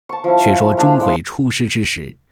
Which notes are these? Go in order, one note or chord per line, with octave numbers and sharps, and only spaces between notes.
A5 C#6
F3 C#4 E4
A#3 D4 G#4
G#3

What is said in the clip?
却说钟会出师之时，